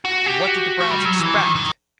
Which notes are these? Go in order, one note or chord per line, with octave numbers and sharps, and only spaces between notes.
F#4
G4
F#4
A3
G3
F#3
E3
D#3
D#3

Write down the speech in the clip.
what did the Browns expect?